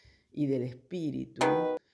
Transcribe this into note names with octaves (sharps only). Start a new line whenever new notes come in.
B2 D#3 B4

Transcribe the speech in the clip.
y del espíritu.